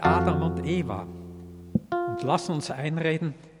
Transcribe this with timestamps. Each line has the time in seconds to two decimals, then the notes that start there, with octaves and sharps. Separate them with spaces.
0.05 F2 F#4 F5 A5
1.92 F4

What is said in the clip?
Adam und Eva und lassen uns einreden,